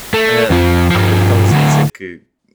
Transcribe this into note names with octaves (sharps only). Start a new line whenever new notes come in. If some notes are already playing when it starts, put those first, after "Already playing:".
A3
F2 F3
G2 F3
D2 A2